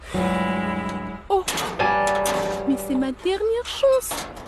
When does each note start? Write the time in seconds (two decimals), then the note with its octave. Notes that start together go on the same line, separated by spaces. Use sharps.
0.14 D2 G2 F#3 G#3 E4 F4
1.79 G2 F#3 G3 G#5 A5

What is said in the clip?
Oh Mais c'est ma dernière chance